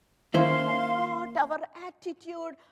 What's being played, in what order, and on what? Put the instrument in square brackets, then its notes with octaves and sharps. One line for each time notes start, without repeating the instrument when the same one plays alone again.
[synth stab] D#3 C#4 [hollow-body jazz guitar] A#3 E4 C5 [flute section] F5 C6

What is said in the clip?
our heart, our attitude,